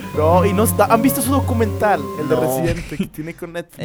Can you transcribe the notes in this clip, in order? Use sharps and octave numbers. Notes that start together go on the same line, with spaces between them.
B4
F#2 C5
F3 C5
F#2
F#2
C#3 C#5
C#3 C#5
F#2 C#5
F#2 C5
G3 C#5
G3 C#5
G3 C5
G3
G3 C#5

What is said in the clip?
No, y no está- ¿Han visto su documental? El No. de Residente que tiene con Netflix.